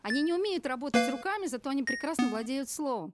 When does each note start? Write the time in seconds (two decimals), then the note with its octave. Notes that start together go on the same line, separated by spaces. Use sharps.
0.10 A6
0.94 A#3 B4 F5
1.87 A#6
2.19 B3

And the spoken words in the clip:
Они не умеют работать руками, зато они прекрасно владеют словом.